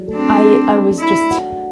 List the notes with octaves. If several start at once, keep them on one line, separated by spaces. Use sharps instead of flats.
C4 D4
E4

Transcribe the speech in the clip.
I, I was just